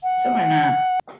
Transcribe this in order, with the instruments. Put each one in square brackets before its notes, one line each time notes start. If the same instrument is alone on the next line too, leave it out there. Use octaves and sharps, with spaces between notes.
[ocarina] F#5